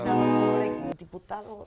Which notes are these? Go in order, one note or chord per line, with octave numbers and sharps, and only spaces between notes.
B2 G#3 B3 D#4
C#3 E3